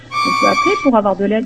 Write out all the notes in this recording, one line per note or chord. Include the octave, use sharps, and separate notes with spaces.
C#6 D6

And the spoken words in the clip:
on peut appeler pour avoir de l'aide.